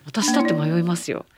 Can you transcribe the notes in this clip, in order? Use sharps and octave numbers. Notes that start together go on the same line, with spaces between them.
D4
A#3
C#5
E4
D5